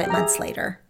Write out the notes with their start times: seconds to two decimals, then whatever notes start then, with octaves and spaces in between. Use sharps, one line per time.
0.03 G5
0.07 G4
0.10 A#5
0.14 E5
0.17 G#4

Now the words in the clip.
it months later.